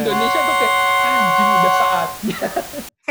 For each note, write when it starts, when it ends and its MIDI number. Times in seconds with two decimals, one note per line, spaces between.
0.08 2.16 73
0.08 2.16 78
0.08 2.16 84